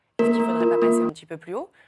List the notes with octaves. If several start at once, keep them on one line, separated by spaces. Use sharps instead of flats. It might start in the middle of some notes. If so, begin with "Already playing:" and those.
A#3 A#4
A#3
F4
A#3